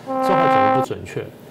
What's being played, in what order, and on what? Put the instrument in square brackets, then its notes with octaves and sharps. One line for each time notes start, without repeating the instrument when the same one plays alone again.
[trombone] C4